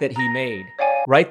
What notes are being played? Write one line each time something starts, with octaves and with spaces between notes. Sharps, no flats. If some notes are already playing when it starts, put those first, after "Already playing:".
A#5 A#6
C#5 D5 F5 G5 G#5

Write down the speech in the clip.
that he made right